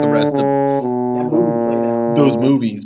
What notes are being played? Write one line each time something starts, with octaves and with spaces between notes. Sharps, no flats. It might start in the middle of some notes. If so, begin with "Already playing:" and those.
Already playing: D3
C#3
B2
A#2